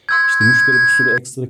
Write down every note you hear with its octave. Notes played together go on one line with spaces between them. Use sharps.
C6 E6 G6 G#6
G#6
G#6